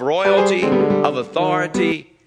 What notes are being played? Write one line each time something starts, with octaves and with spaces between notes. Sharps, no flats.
G3 B4 D5
G#4 C5
D3 G#3 C4
G3 B3
G#3
G3
D#3
G3 B3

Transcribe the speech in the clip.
royalty, of authority,